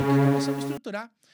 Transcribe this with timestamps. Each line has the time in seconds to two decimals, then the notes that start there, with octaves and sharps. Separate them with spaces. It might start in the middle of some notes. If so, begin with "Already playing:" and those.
Already playing: C#3